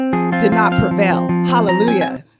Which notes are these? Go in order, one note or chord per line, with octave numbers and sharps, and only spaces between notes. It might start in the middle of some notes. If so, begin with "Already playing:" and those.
Already playing: C4
F3 G#4
C4 F4
F3 F4
C4 F5
F3
C4
F3
C4
F3 A#5
C4 G#5
G#5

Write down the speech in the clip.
did not prevail. Hallelujah.